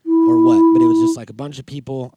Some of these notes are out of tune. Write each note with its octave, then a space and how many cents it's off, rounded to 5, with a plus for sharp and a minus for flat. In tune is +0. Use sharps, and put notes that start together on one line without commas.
E4 -10